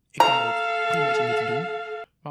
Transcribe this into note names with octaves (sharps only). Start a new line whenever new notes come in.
A4 F5 A#5